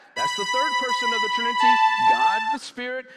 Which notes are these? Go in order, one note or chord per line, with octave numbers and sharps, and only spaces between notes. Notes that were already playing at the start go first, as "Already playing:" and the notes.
B5
B5
A5
A5